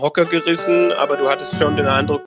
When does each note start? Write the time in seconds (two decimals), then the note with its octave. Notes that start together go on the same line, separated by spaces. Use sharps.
0.25 A4
0.58 G3
1.12 F#4
1.53 F#2 A2 F#3 F#4